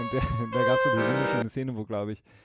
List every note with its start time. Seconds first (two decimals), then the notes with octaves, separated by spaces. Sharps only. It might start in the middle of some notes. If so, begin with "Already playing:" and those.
Already playing: C#5
0.53 C5
0.95 E3 G3 B3 D#4 A#4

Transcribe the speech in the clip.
Und der, da gab es so diese wunderschöne Szene, wo, glaube ich,